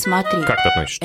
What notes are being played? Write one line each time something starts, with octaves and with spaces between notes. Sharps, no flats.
B4
D#5
F5
F#5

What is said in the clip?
Смотри. Как ты относишься?